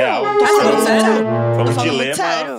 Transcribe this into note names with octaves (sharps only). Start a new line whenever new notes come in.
G#4
A3
A#2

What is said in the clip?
É real, tô Ah, isso é falando sério? Foi um, dilema, sério.